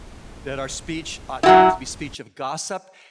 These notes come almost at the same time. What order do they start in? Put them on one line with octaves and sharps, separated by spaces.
E4 F#4 F#3